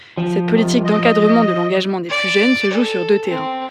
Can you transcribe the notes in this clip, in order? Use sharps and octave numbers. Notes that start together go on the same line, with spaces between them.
F3
C3 D#3
D#5
D5
A4
C4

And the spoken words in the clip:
Cette politique d'encadrement de l'engagement des plus jeunes se joue sur deux terrains,